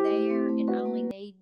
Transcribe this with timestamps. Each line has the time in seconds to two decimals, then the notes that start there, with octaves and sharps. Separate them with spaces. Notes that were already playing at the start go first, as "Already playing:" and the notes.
Already playing: E4 G4 C5
0.11 A3
0.31 C4
0.49 A3
0.68 F#4 B4
0.85 A#3